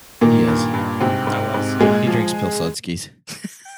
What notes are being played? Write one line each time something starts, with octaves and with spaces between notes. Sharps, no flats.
A#2 D#3 A#3
G2
G2
G#2 C3 C4
G#2
G#2
A#2 G#3 G#4
F3